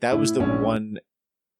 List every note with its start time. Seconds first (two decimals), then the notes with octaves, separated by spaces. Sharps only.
0.12 A2 E4
0.39 A#1 C#4